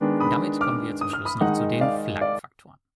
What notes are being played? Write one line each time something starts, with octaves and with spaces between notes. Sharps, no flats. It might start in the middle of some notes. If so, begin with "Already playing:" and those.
Already playing: D#3 G#3 B3 D4
B5 D#6
D6 F6
D#6
F6
B5 D#6
D#3 G#3 D#4 D#5 F#5
D5 F5
D5 F5